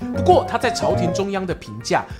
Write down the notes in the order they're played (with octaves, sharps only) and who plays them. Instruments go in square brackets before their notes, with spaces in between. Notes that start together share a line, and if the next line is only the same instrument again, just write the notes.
[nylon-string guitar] B3
F#2
F#5
F5
D#5
A#2
C#5